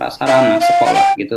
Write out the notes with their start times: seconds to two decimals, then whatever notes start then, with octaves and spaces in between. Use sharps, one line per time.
0.27 E5
0.60 F5
0.86 F#5
0.94 G5